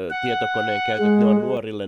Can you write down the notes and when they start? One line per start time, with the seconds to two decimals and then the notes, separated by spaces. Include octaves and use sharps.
0.10 F#5
0.98 G#3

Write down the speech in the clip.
tietokoneen käytöt, ne on nuorille